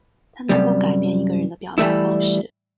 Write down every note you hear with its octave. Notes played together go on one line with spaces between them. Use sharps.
F#2 C3 G3
E3 G3 A3 E4